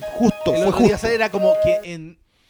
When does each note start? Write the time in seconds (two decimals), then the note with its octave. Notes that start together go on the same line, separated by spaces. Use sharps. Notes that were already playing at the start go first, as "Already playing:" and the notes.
0.01 D#4 G#5
0.23 D#4
0.31 G#5
0.41 A#5
0.45 D#3 G#5
0.59 B4
0.67 D#3
0.85 G#4
0.89 D#3 F#4
1.11 D#3
1.33 D#4
1.54 G#3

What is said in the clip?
Justo, el fue otro día justo. era como que en